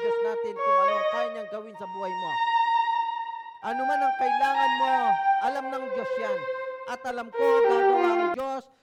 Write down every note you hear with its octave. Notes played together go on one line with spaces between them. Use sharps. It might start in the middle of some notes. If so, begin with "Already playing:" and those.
Already playing: A#4
C#5
D#5
A#5
G5
G#5
A#5
G5
C5
A#4
G4
F4